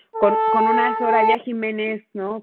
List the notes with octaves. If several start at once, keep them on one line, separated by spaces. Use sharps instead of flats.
A4
A4